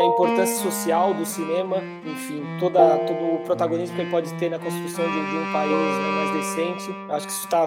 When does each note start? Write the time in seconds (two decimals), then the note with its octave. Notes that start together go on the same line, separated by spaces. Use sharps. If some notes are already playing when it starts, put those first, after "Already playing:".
Already playing: A#4 F5 A#5
0.23 A#3
0.60 G#3
1.32 G3
1.70 F3
2.06 C4
2.42 E3
2.78 F3 F4 A#4 E5 G5
3.52 A#2
3.88 F3
4.24 E3
4.60 F3
4.97 G3
5.70 A#4 C#5 G5 C6
7.15 G3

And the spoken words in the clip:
a importância social do cinema, enfim, toda, todo o protagonismo que ele pode ter na construção de, de um país né, mais decente, acho que isso está